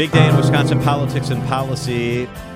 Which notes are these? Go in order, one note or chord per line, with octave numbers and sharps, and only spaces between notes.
E1 C3 D#3 B3 D#7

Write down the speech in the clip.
Big day in Wisconsin politics and policy.